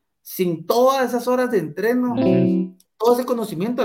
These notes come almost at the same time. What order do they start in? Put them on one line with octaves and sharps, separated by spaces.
C4 E4 F#3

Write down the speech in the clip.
sin todas esas horas de entreno, uh -huh. todo ese conocimiento.